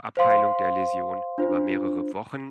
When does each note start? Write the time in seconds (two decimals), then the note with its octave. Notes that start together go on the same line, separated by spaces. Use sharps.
0.17 C5 F5 C6
1.38 D4 F4 C5